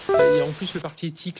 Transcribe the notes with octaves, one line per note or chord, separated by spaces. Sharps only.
G4
E5
B4